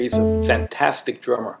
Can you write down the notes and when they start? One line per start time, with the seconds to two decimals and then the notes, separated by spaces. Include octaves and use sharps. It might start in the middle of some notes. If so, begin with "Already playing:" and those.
0.12 F#2 A3
0.24 F2
0.37 E2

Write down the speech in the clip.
He's a fantastic drummer.